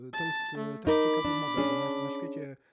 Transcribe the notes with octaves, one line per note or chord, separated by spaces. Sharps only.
A5
A3
D#4 A#4 B5 D6
D4
C#4 D4 G#4